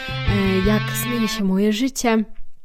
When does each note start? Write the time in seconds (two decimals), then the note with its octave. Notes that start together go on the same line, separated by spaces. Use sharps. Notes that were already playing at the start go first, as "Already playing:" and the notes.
Already playing: C4
0.09 C3
0.27 A2 A3
0.46 A2
0.64 C3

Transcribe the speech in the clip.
e, jak zmieni się moje życie.